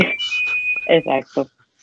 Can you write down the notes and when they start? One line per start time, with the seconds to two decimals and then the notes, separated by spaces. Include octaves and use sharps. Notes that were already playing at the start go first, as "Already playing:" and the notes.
0.07 D7
0.19 F#7
0.30 D#7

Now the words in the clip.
Exacto.